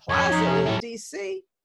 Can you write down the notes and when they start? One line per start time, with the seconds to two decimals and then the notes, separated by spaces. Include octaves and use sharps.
0.09 F2 C#4 C#5
0.32 F2 D#4
0.46 C3 C#4
0.66 A2 F#3 A4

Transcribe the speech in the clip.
Plaza in DC.